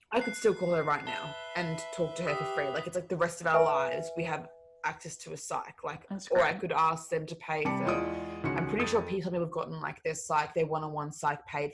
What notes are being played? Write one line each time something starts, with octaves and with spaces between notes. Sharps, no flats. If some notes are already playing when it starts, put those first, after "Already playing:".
F#6 C7
B4 E5 A5 G7
G4 D#6 E6 B6
B4 E5 G#5
C3 G3 D5 A5 D6 C#7
E2 G#3 F4 D5 D#6 D7
C#2 D#3 C#4 F#4 C6 C#7
F2 D#6 A6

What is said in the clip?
I could still call her right now and talk to her for free. Like it's like the rest of our lives we have access to a psych. Like or I could ask them to pay for I'm pretty sure people have gotten like their psych, their one on one psych paid